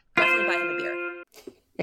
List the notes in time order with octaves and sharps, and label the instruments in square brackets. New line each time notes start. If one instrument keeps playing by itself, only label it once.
[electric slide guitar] F4 C5